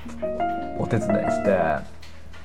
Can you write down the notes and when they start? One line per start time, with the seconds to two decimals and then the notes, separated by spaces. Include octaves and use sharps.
0.05 A#3
0.22 F#3 D#5
0.40 E4 F5
0.57 C#4
0.75 F3
0.92 A2
1.01 D#5
1.09 D#4 E5
1.24 F5
1.27 A#3 E5
1.44 G3 D#5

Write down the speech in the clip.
お手伝いして。